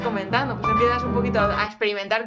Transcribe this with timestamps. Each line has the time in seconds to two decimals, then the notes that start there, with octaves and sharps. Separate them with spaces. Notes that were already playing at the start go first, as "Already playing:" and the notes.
Already playing: G#2 E3 G3
0.27 C#2 B2 F#3 A#3
0.64 E2 C#3 F#3 D6
1.02 E2 C3 D#3 G3
1.39 D#6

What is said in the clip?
comentando, pues empiezas un poquito a experimentar